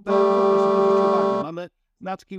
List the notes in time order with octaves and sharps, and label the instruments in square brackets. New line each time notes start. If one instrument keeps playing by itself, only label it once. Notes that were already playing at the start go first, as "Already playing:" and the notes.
[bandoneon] G3 A3 [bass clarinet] G4